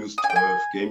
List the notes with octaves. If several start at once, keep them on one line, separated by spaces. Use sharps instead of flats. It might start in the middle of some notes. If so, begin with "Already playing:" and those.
D#6
G#5
G5
G#5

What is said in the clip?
Use Turf, Game